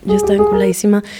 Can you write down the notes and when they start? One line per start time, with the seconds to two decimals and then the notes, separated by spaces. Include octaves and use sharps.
0.09 G#4
0.23 G4
0.39 G#4
0.52 A#4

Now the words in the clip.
Yo estaba enculadísima